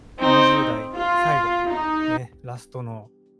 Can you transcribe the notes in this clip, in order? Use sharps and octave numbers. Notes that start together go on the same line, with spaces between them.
C4 D#4
F4
D#4